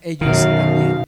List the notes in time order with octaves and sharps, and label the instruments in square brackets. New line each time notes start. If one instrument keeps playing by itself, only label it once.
[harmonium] F#2 F5 [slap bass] B2 D#3